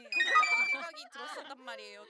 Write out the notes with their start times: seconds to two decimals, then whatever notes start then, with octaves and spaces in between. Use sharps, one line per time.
0.12 D#7
0.20 A#6
0.27 B6
0.35 D#6
0.43 D7